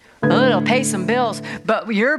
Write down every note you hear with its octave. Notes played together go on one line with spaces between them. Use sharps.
A2 D3 B4 G#6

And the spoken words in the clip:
It'll pay some bills, but your